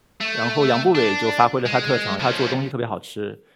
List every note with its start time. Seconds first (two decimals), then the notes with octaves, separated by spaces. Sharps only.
0.21 A3
0.95 D4
1.65 G#3
2.20 F3 C#4